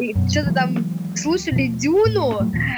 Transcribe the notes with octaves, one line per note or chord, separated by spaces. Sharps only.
F#2 B2
E3 F#3 G#3 A#3
B2 F3
A2
A2 F#3 G3 A3
D#2 A#2 F3